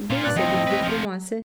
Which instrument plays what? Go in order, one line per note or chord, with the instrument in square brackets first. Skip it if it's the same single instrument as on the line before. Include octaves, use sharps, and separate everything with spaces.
[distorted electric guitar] A#2 F4
[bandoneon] G2 D5 F#6
[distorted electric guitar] F2 A2 [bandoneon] C4 D#5
[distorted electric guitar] A2 B4
C3 F3